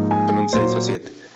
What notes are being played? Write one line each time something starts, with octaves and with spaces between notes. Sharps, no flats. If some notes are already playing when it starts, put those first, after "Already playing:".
Already playing: G#2 F3 A#3 D#4
G#4 G#5
A#2 F#3 A#3 C5 C6